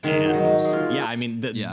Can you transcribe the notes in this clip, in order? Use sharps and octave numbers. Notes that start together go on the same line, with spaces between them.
D#3 G#3
F#3
D#4
G#3
F4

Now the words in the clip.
and yeah i mean the, Yeah.